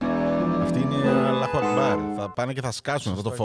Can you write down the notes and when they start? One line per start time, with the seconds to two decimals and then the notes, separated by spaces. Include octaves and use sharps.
0.01 E1 E2 E3 D5
0.40 F3
1.04 A3 C4 G4 G#4 B4 A5
1.62 G#2 A4 F#5 C6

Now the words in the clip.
Αυτή είναι Αλάχου Ακμπάρ. Θα πάνε και θα σκάσουν, θα το Σωστό.